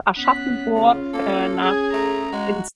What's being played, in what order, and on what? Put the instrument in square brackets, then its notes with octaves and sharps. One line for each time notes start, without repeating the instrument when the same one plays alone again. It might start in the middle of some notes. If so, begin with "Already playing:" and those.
[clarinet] B3 [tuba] C#4 [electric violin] F#6 B6
[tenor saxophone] C#3 [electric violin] F4
[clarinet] A#3 [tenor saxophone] A4
[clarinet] G#4 [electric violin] G#5
[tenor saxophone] A3 [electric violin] A#5
[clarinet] G#3 [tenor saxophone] F#4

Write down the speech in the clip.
Aschaffenburg äh, nach ins